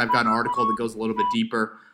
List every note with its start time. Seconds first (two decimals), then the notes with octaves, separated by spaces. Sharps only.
0.09 B5
0.25 E6
0.45 B5
0.56 C#6
1.17 B5